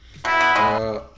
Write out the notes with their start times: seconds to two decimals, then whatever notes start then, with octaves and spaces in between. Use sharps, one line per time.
0.25 B2 E4
0.41 B3
0.56 G#3